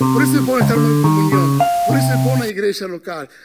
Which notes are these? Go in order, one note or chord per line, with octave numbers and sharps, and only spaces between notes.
C3
C#2
D3
D#3
C#3
F5
C3